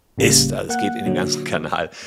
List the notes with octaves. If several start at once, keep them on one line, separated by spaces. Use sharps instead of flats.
A1 C#3 G3 A#3
A#3 F#5
A#2 D3 F#3